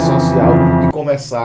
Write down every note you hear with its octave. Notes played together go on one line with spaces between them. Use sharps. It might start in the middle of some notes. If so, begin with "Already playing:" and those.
Already playing: F2 C#3 E3
F2 C#3 E3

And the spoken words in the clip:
Social e começar